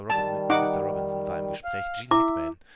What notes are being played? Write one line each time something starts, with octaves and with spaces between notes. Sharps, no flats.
D#3 G3 A5
D#4 F#5 D6
F5 F6
E4 E5 D6